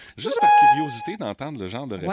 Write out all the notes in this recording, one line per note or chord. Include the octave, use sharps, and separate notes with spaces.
A4
C#5
A#4
G#5